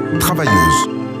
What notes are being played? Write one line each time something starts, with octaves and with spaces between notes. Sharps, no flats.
D#3
C6 A6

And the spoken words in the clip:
travailleuse,